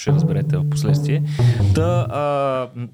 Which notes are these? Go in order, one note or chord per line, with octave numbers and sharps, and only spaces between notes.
D3
E3
D3
C3
D3
D3
B2
A2
G#2
F2
A2
B2
A2